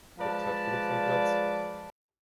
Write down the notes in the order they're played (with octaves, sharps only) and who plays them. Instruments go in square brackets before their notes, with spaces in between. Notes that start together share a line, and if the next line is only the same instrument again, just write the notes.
[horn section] F3 G#3 B4 D5 A5